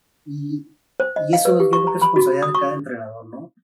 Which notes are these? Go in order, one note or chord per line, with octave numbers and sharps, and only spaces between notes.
C5
D#5
F5
B4
G4
C#6
A#5
B5
F#4
D#6
C#6